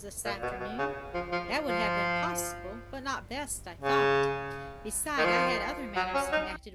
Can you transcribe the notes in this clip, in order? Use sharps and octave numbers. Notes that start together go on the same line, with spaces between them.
A#2
B2
B2
C#3
F3
F3
F3
C#3
D#3
F3
F#3
C#4
D#4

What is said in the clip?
this afternoon? That would have been possible, but not best, I thought. Beside, I had other matters connected